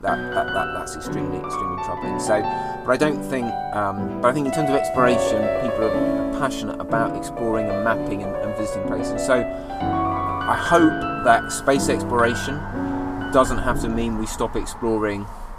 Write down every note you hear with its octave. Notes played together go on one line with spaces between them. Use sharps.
B2 F#3 B3 G6
F#6
F#6
E6
D3 F#3 B3
D6
C#6
A5
B5
B2 F#3 A3 D4 A5
G5
A5
G5
D3 G3 B3 D4
G5
F#5
A2 G3 B3 E4
E5
F#5
E5
E5
E2 C#3 F#3 E5
C#5
D5
D5
E5
D5
C#5
D5
D3 A3 C#4 E4
C#3 E3 B3 D4
D5
E5
D5
D3 F#3 B3
D5
C#5
C#5
C#5
B4
B2 F#3 C#4
D5
E5
E5
G5
F#2 E3 B3 E4 F#5
C#6
D6
B5
C#6
D6
F#6
G6
G6
C#3 E3 A3 F#6
E6
F#6
G2 E3 B3 E4
G6
F#6
B2 F#3 C#4
F#6
G6
C#3 E3 A3 D4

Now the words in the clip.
That, that, that that's extremely extremely troubling. So, but I don't think. Um, but I think in terms of exploration, people are, are passionate about exploring and mapping and, and visiting places. And so, I hope that space exploration doesn't have to mean we stop exploring